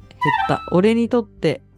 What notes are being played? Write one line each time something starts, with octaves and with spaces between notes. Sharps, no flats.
B5
A#5
A5
G5
E6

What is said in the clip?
減った。俺にとって